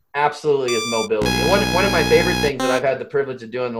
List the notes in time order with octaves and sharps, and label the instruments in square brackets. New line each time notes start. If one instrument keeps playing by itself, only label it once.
[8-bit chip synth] D6
B1 G#5
C4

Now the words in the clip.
absolutely is mobility. And one, one of my favorite things that I've had the privilege of doing the